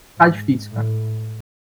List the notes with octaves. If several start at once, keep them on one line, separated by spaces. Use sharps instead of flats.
G#2
A2